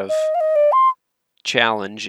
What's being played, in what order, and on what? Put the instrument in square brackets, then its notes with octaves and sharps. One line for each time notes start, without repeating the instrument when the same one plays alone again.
[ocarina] D#5
F5
D#5
D5
C6